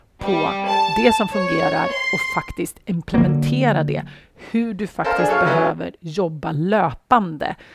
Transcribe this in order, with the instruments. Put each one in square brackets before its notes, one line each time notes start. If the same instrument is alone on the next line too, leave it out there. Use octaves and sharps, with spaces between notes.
[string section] G3
A5
C#5
C6
[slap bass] D3 F#3 A#3
[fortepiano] A4 A#4 C5 F5 A5
D4 G#4
F#3 A4 C#5 F5
E3 F#3 B3 C#4 E4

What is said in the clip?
på det som fungerar och faktiskt implementera det. Hur du faktiskt behöver jobba löpande